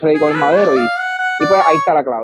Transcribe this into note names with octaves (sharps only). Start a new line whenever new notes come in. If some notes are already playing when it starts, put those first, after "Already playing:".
G#4
A4
B4
D5
F5
F#5
F#5
D5
C#5